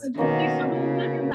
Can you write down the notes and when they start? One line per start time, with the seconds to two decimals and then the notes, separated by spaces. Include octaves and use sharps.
0.17 B2 D#3 A#3 C#4
0.72 C#3